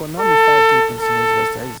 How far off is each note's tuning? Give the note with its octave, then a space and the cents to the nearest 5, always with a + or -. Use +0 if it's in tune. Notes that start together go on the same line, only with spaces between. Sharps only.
A4 +25
A4 +15